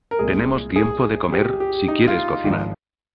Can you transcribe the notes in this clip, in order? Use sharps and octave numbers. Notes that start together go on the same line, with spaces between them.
A#4
C2 A#2 G#3 G#4
G#4
G4
G4
D#4
F4
G#1 G#2 F3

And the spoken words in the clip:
Tenemos tiempo de comer, si quieres cocinar.